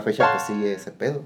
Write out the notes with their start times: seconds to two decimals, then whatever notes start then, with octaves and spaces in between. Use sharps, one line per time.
0.20 C#5 F5 F#5 A5 C6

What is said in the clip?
fecha pues sigue ese pedo,